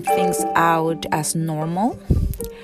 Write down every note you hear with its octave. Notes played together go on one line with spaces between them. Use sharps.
A4 D5 G5 E7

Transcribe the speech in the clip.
things out as normal,